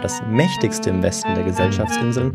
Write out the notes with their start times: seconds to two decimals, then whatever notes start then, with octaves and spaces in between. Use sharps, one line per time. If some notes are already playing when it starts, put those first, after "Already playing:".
Already playing: B3
0.11 A#5
0.33 A#5
0.55 A3
1.22 A3 A5
1.55 A#3 A5
1.83 A5
1.89 A#3 G#5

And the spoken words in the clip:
das mächtigste im Westen der Gesellschaftsinseln,